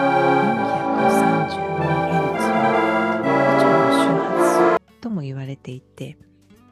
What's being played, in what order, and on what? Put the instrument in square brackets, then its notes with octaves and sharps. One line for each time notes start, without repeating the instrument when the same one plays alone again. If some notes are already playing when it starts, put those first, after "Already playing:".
Already playing: [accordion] C#3 F3 C#4 G5
A2 E3 G3 C#4
G5
F2 E3 G3
A5
G5
G5
A2 F3 A#3 E4 F5
G5
F5
G5
F5
C#3 G3 A#3 C#4 E4 E5
D3 F3 A#3 E4 G4
F4
F4